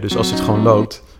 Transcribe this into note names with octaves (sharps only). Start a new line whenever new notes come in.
F#3 C4
C#4 D#4
A3 C4